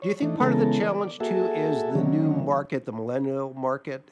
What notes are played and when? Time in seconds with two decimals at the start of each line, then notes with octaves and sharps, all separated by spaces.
0.02 C#5
0.22 E3 A3 D4 D#4
0.40 C#3 E3 G#3 B3 A4 A#4
0.82 D5
1.20 A#3 F#4 G#4 A4 E5
1.95 D3 D#3 F#3 A#3 C#4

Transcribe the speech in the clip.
Do you think part of the challenge too is the new market, the millennial market?